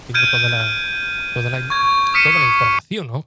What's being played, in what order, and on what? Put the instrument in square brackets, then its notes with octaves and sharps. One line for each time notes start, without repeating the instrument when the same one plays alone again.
[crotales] F6 G6 G#6 D7 D#7
C#6 G#6
D#6 F6 B6 C#7 D#7